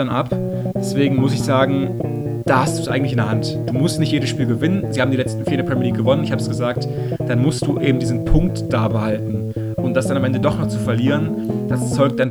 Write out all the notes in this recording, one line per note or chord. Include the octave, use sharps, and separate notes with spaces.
B2
B2 F#3
B2
F#3
B2 G3
B2
F#3
A#2 G3
A#2
A#2 F#3
A#2
D#3
A#2 D3
A#2
A#2 E3
F3
A#2 E3
A#2 D#3
D3
A#2
D3
A#2 D#3
A#2
E3
A#2 D#3
A#2
A#2
A#2
A2
A2
A2
A2
A2 F3
A2
F#3
A2
F3
A2
B2 D#3
B2
B2 D3
B2
E3
B2 D#3
B2
B2 E3
F3
E3
B2
A2
A2
A2
A2
A2
A2
A2
A2
A2 F3
A2
F#3
A2
G3
A2
A2 G#3
A2
A2 G#3
A2
B2 G#3
B2
A3
B2 A#3